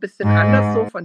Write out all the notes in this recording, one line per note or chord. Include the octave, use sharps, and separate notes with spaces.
G#2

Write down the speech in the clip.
bisschen anders so von